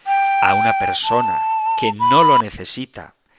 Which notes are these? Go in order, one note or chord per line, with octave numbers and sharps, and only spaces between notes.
G5
A5
B5